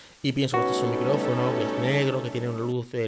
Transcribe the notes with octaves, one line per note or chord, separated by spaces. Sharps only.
B2 G3 A3 C#4 D#4 F#4 A4 B4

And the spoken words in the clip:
Y pienso, que este es un micrófono que es negro, que tiene una luz eh,